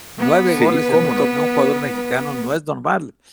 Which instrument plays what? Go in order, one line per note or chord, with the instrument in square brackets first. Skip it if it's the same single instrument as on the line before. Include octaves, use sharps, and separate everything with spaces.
[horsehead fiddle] B3 B4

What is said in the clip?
Nueve goles en un torneo, un jugador mexicano no es normal.